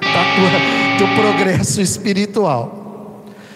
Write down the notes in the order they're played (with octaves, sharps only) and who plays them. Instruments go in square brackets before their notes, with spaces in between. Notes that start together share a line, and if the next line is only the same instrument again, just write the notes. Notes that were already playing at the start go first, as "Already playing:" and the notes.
[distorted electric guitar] C#4 G4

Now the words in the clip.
que está teu progresso espiritual